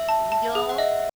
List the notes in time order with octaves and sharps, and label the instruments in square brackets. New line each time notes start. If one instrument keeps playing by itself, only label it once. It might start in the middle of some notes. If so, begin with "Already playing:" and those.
Already playing: [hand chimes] E5
[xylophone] A5
A5
G#4
[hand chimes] F#5
[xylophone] D#5 [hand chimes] E5